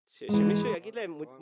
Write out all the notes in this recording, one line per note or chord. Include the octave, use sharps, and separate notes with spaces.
E3 G#3